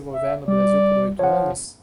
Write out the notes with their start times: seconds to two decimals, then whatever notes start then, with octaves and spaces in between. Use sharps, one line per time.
0.13 E5
0.48 G3 D5
1.19 F3 C#5 F#5